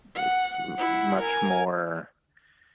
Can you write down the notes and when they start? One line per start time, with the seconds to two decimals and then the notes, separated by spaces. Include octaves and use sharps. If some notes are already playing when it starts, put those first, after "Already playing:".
0.15 F#5
0.78 E4 F#5
1.19 A#4 G#5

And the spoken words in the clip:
it's much more